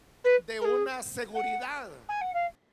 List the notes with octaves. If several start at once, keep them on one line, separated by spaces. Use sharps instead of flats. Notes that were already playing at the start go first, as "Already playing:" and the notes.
B4
A#4
G#4
F#5
G#5
F#5
F5